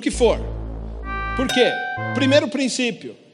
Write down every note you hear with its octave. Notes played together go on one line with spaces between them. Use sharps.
A1
G4
F#5 G5
A2 C5